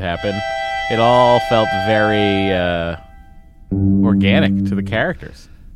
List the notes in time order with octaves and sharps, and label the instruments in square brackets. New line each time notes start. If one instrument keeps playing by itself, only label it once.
[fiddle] E5 G5
[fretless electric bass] G2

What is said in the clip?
happen." It all felt very uh, organic to the characters.